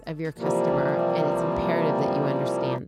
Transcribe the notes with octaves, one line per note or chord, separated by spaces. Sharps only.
C3 E3 F3 G3 A#3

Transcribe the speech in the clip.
of your customer, and it's imperative that you understand